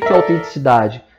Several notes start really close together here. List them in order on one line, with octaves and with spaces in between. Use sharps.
A#4 E5 D5 A4